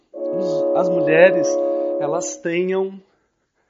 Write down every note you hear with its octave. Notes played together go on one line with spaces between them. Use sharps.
B3 D#4 F4 G#4 C#5